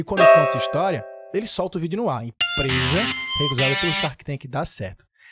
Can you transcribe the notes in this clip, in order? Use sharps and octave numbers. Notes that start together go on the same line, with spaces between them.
G4 C5 C#5 D#5 E5
F5
E2
C3
C6
G3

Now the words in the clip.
E quando eu conto essa história, ele solta o vídeo no ar. Empresa recusada pelo Shark Tank dá certo.